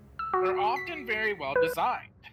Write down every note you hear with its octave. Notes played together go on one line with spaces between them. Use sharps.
E6
F#4
B6
B4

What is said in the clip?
are often very well designed.